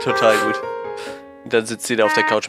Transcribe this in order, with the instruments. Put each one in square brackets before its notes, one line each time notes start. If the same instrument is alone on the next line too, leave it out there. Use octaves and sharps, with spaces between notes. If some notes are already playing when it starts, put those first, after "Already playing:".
Already playing: [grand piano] G#4 A#4
[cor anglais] G4 [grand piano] C5
[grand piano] C#5
C5
A#4
G#4
C#4
[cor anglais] D#4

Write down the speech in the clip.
Total gut. Und dann sitzt sie da auf der Couch